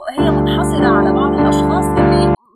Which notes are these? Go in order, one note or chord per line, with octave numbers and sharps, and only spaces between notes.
D2 D3 G3 D4 F4
D2 D3 G3 D4 F4
D2 D3 G3 D4 F4
D2 D3 G3 D4 F4